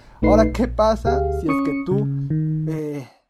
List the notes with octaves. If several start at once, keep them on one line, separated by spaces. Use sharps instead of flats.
A#1 A3 D#4 B4 C7
A#1
D2 G4 G#4 F5
C#4 C#6 D#6 C#7
C#3
D#3